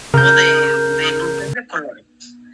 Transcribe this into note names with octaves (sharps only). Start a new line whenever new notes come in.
C#3 A#4 G6